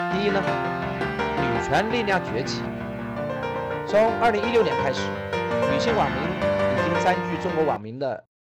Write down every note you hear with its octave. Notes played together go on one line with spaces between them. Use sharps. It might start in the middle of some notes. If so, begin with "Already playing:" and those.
Already playing: F3 F4
D2
D3
D4
C3 F4
F3
C2
D2 G4
D2 A#4
F3 F4
F2 G4
F2
C3
F3 D4
C2
A#2
C2
C2
A#2
D3 D5
C5
F2
A#4
F2 C5
D3 A#4
D3 G4
G2 F4
F2 F4
C5
F2 A#4
D3 C5
A#4
G2 C5
G2
G2
F3 A#4
A#2 D5
C5
C2 D5
D2 C5
F3
D2
G2 D5
G2 D5
F3 C5
F3 A#4
F3
F2
F3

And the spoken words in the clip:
第一呢，女权力量崛起。从二零一六年开始，女性网民已经占据中国网民的